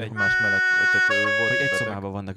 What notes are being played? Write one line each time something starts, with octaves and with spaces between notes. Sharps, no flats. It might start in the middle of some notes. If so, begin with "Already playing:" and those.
F#4
C#5
C#5